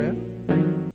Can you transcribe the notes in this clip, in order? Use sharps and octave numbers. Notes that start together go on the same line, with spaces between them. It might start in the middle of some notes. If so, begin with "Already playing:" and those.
Already playing: A#1 A#2 F#3
F2 D#3 F#3